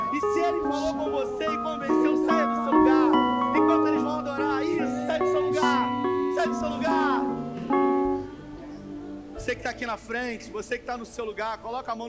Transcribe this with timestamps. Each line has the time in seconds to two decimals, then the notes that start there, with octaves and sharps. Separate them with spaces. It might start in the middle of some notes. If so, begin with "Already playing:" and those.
Already playing: C#6
0.23 G#4
0.65 C#4
1.06 G#4
1.47 A#3 D#6
1.89 D#4 F#4
2.30 A#3 C#6
2.72 D#4 F#4
3.13 B3 B5
3.41 C#6
3.55 D#4 G#4
3.69 D#6
3.96 B3
4.38 D#4 G#4
4.79 B3
5.21 F#4
5.62 B3 B5
6.04 F#4
6.45 A#3
6.87 C#4 F#4
7.28 A#3
7.70 C#4 F#4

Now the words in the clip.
E se ele falou com você e convenceu, saia do seu lugar. Enquanto eles vão adorar, isso, sai do seu lugar. Sai do seu lugar. Você que está aqui na frente, você que está no seu lugar, coloca a mão